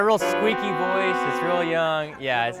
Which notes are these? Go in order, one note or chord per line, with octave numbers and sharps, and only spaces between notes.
G2 F3 F#3 B4 C#5
B3 C4 F#4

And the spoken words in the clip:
a real squeaky voice. It's real young. Yeah,